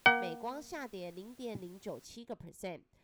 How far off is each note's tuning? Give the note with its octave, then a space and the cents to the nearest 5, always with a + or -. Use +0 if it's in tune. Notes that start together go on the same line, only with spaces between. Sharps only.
A#3 +20 F#5 +35